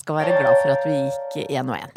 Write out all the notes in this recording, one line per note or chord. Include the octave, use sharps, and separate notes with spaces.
C#5 D5 F5 G5 A5 A#5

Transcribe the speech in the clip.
skal være glad for at vi gikk én og én.